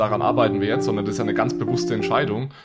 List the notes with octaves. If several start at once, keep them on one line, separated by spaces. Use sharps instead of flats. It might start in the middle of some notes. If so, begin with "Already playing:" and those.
Already playing: A#2
F4
D4
G4
F3 G4
D4 F4
F3 F4
G4
F3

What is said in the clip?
Daran arbeiten wir jetzt, sondern das ist ja eine ganz bewusste Entscheidung.